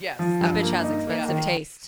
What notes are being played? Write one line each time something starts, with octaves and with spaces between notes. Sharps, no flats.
F3
G2
A#3
D#4
A#3
D#3